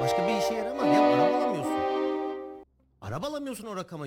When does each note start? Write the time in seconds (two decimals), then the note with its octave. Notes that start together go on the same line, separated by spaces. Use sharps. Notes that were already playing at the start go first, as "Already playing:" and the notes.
Already playing: E4 G4 A#4 D5 F5
0.76 B3 D4 F#4 B4 D#5
1.61 C4 D#4 G4